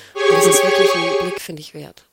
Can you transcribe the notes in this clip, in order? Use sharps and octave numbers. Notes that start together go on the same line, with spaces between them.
G4 G#4 C#5 G#5 C#6